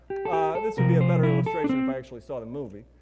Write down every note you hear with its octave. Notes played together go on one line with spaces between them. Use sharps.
G4
A4
G4
A4
C3 F3 A#4
C5
E4
A4
D4
C4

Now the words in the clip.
uh, this would be a better illustration if I actually saw the movie.